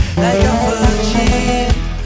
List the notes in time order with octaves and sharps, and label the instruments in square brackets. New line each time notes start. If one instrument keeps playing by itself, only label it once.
[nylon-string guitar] F3 [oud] G3
[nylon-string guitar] G3
[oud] A3
[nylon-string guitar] A3 [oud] A#3
[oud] B3
[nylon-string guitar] A3
[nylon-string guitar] G#3 [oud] B3
[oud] A3
A#3
B3
B3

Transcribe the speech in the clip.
like a virgin,